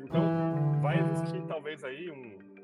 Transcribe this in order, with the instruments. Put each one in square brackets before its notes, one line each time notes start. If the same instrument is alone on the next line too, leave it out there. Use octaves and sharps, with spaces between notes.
[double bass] E3
D3
E3